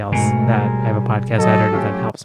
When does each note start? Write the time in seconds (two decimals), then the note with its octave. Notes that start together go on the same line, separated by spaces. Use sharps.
0.12 G#2 B2 A3 A#4 G#5 A#5
0.54 G3 G#4 C5
1.38 F#3 A4 D#5
1.73 A3 C#4 F4 G4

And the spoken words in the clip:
else that I have a podcast editor that helps